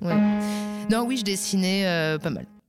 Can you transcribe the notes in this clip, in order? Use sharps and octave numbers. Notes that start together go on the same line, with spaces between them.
G#3